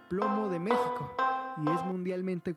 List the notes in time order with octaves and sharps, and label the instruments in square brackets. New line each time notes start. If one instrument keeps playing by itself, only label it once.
[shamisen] C4
B3
C4
C4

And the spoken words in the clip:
plomo de México, y es mundialmente